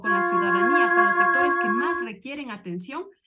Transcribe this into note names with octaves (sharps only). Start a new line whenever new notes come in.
F4 C#6 G#6